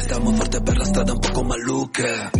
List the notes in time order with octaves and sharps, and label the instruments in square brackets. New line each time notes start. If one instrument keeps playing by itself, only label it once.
[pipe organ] A3
G3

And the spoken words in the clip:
Stiamo forte per la strada un po' come a Luke